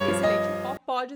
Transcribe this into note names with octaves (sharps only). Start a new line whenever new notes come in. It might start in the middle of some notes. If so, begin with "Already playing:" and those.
Already playing: G2 C#5
F3
D#5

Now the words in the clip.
esse leite em pó pode